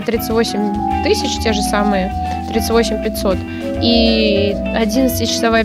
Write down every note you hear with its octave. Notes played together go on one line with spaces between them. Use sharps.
A3 C4 E4 F#5
G#3 C#4 E4 G#5
G5
A3 D4 F#4 G#5
F#3 A3 C4 F#5
F#5
G5
F#3 B3 D#4 F#5
F#5
G3 B3 E4 G5
F5
G#3 C4 F4 E5
B3 E4
G#3 C4 E4 C#5
F5
E5
D#5
D5
F#3 A#3 D#4 F#4 C#5
D#5
D5
D#5
G3 B3 D4 E5
F#3 B3 E4 E5
G#3 B3 E4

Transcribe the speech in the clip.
38 тысяч, те же самые, 38 500, и 11-часовая